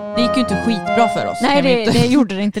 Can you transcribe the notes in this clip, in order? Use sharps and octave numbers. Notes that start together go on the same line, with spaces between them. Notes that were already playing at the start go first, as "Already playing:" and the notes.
Already playing: G#3
F2 D#5
F2
G#5
F3
G#3 F5
G#3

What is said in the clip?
Det gick ju inte skitbra för oss. Nej, det, det gjorde det inte.